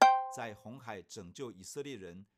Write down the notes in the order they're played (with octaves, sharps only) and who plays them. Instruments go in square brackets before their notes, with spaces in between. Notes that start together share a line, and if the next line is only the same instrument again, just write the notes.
[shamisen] C5 G5